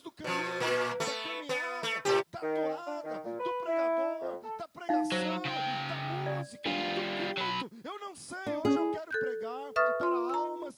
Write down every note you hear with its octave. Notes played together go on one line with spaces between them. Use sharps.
B2 F3
A#2 A#3
A3 B3
B3
A3
A2 C3 G4
D#3
D4
D#3
A#2
B4
E4
F2
A4
D#4 F5
F#3 C5
C#3 G5
D5
G3 D4 F4
F#3 B4
D4
C#4 G#4
E4
A4 F#6 G6
B4 E5 C#6 D#6 F6 A6
F4 C6
A#5 E6